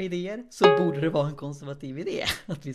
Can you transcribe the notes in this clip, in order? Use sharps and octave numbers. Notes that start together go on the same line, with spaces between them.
G#4 C#5